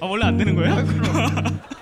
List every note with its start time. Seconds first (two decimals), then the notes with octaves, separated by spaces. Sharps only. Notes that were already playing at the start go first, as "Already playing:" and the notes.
0.23 F#2 A#3
0.45 G2 D#3 A3